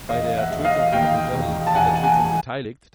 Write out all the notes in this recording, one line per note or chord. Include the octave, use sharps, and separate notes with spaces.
E1 D#5 F5
E5 F#5
E1
D#5 F5
D#2 F5 G5
E1
A5
E1 F#5 G#5
F#5 G#5